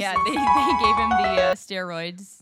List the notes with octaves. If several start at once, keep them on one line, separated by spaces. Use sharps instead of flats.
C#6
G#5
B5
C#6
B5
C#6
C#6
F#5
E5
C#5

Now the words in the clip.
yeah, they, they gave him the uh, steroids.